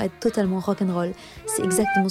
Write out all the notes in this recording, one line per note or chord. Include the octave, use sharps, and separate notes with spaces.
A4
F#4
G5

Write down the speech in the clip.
être totalement rock'n'roll. C'est exactement